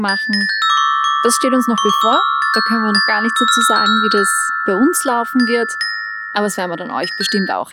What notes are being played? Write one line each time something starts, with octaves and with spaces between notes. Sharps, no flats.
A6
A#6
A6
G6
E6
D6
C#6
D6
C#6
D6
E6
F6
A6
G6
A6
E6
F6
E6
G6
F6
G6
G6
A6
A6
A#6
A#6
A6
G6
A6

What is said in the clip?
machen. Das steht uns noch bevor. Da können wir noch gar nichts dazu sagen, wie das bei uns laufen wird. Aber das werden wir dann euch bestimmt auch